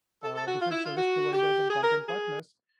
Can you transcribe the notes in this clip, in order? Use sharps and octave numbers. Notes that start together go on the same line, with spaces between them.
A4
A4
F#4
F4
E4
F4
F#4
G4
G#4
A#4
G#4